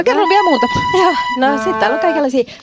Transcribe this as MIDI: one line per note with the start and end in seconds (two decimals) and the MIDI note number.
0.25 1.34 83
1.45 2.19 57